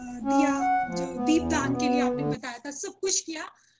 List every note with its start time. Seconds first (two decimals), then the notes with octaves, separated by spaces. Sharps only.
0.24 C#4
0.60 F#5
0.86 F3
1.15 B3
1.33 E2
1.58 B2
1.71 B3
2.14 D3